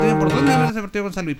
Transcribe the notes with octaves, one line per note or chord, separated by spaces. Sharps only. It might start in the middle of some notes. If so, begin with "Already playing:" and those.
Already playing: D#2 D#3
C#3
D#3